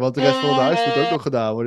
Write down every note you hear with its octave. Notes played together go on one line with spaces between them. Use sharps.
C4
A#3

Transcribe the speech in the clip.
Want de rest van het huis moet ook nog gedaan worden.